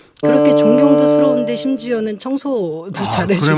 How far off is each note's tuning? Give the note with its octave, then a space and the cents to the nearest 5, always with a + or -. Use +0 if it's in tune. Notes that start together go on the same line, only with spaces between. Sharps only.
D3 +15